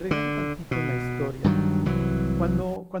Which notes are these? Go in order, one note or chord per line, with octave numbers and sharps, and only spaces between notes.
D3
B2
G2 D#3 F#3
C2 E3 F#3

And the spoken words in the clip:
regreso tantito en la historia. Cuando,